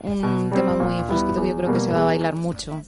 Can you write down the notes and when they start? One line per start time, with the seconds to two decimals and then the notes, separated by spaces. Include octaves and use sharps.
0.23 B2
0.52 G3 C4
0.80 A#2
1.09 G3 B3 E4
1.37 E2
1.66 B2 G3 A#3
1.95 E2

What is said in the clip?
un tema muy fresquito que yo creo que se va a bailar mucho